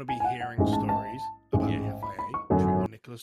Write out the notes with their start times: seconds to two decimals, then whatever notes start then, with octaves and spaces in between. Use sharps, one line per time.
0.09 G#5
0.20 G#5
0.24 F#5
0.41 F#5
0.58 A1 G#2 G#3
0.73 A5
0.89 A5
1.53 A1 G#2 G#3
2.03 B5
2.19 B5
2.34 C#6
2.50 G#1 F#2 D3 F#3